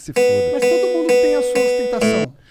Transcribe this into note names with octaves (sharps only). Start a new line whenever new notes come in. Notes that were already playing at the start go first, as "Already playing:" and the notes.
B3
B3
B3
B3
A2